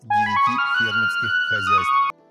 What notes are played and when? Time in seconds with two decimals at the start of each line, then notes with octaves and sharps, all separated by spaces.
0.10 G#5
0.26 B5
0.36 C#6
0.47 D#6
0.59 F6
0.74 F#6
0.92 F6
1.24 F#6
1.56 F6
1.67 D#6
1.78 C#6